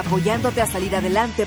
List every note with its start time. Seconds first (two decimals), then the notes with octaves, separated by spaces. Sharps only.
0.06 E3
0.34 A2 C#4
0.59 D3 B3
0.79 B3
0.95 G#3 A#3